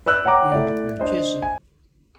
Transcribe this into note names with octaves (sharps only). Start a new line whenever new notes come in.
B4 D5 E6 F#6 G6
C#5 F#5 G5 A#5 D6
A3 E4 D5
D4 C5 D#5
G#5